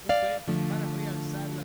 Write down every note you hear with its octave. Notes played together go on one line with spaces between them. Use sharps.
D5 F5
D3 F3 A3 D4